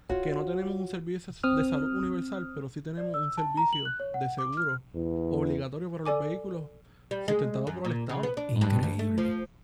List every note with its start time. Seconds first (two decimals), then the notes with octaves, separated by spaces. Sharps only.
0.09 F4 F#4 C#5
1.43 C4 D#6 F6
2.97 D5
3.14 E6
3.37 A5
3.57 A#5
3.73 F#7
3.85 F#6
4.00 C#5
4.14 F#5
4.38 D6
4.57 F6
4.95 E2
6.06 A4 D5 G#5 D6
7.11 G3
7.28 G#3
7.67 F#2
7.85 A#2
8.09 C#3
8.23 B3
8.37 D4
8.61 G2
8.83 D2
8.99 A3
9.18 F3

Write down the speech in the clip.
que no tenemos un servicio de salud universal, pero sí tenemos un servicio de seguro obligatorio para los vehículos sustentado por el Estado. Increíble.